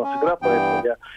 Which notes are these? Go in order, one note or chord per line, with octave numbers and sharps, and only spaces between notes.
C#4
G2 E3 B3 G5